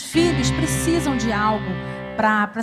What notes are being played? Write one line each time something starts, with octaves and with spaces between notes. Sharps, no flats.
C#2 C3 G3 C4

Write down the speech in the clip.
filhos precisam de algo para